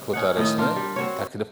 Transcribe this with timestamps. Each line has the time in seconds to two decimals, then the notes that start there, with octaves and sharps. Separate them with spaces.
0.13 C#4 D#4 F#5
0.37 A2 D#3 D#5
0.58 D4 F4 A#4
0.76 G3
0.96 C4 F#4 C#5